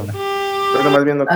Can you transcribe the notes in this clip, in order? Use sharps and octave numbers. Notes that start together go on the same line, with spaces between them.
G4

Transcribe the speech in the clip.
avellana. Bueno, más bien no Ah.